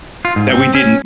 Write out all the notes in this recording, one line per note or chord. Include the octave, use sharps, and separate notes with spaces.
F4
G#2
C4
C#4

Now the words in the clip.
that we didn't.